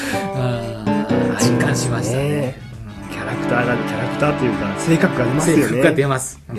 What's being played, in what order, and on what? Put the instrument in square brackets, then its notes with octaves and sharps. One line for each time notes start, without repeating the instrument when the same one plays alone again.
[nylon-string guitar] G3 G5
D3 G#3 A5
F#2 B2 D#3 C#4
B2 D#3 F3 G3 C4
[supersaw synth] D3 G3 C#4 D4 E4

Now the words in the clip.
あーあ実感しましたね。うんキャラクターが、キャラクターっていうか、性格が出ますよね。性格が出ます、うん。